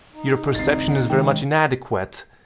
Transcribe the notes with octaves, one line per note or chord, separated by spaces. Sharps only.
D#4
G#1 C#2 C4 A6 C7
C3 D#3 G#3 G5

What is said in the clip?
Your perception is very much inadequate